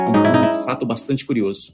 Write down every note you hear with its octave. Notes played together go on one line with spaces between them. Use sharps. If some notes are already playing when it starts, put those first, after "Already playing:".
Already playing: F#3 C#4
G#2 D#4
E4
D#4
E4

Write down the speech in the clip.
É um, um fato bastante curioso.